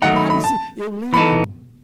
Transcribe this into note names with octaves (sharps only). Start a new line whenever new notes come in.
D#3 F#3 A3 D#4 F#5
B5
B5
A5
E3 B3 D#4 A4 B5